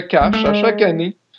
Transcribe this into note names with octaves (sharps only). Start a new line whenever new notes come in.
G#3
A3
G#3